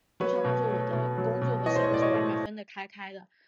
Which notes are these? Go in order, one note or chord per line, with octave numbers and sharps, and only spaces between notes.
F#3 B4 C#5
B2
A3
B2
F#3
B2
E3 C#5 D#5
C5
C#5
A2 D5
C#5 D#5
A3